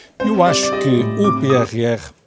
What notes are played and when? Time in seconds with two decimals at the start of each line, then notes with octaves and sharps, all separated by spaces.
0.20 C4 C5
0.46 G3 D5
0.63 D5
0.72 G4 D#5
0.98 A2
1.24 C4 D6
1.50 G3 D#6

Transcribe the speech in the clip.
Eu acho que o PRR,